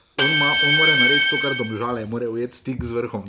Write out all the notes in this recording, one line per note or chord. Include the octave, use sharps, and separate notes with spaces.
G6 C#7